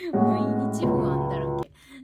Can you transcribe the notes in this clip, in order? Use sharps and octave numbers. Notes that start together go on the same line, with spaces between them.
A2 G#3 C#4 F#4
C#2 C#3 F#3